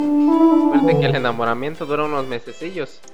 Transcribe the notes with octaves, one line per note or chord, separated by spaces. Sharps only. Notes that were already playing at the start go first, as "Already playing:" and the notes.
Already playing: D4
E4
E4
D4
D4
C#4
E3
D3
C#3